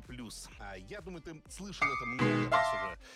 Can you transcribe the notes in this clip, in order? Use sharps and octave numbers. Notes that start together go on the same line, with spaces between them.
D6 D#6 C7 C#7
B2 D#3 G#3
E5 F5 A5 C6 D6 A#6